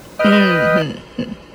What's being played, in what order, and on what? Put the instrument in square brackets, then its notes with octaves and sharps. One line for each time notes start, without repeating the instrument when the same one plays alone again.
[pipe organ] B4 G5 F6 [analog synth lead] D#5